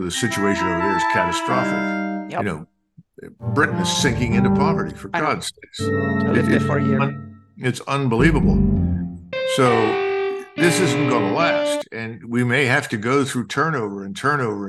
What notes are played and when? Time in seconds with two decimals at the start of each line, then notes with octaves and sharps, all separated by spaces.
0.14 C4 A#6
0.29 E4
0.55 A#5
0.80 A5 A#5
1.19 B5
1.50 G3 D#4 F5 G6
3.39 G2 A#2
3.69 F3
4.02 G#1 D2
4.31 G3
5.78 G2 C#3 A3 E6 A#6
8.19 G1 F3
8.42 F#1 D2 G3
8.76 F2
9.33 C5
9.65 G4 F#5
10.58 D4 G#4
11.41 D4 D5